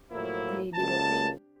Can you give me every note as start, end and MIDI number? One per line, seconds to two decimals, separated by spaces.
0.11 0.60 45
0.11 0.60 53
0.11 0.60 54
0.11 0.60 58
0.11 0.60 64
0.75 1.30 37
0.75 1.30 42
0.75 1.30 55
0.75 1.30 58
0.75 1.30 81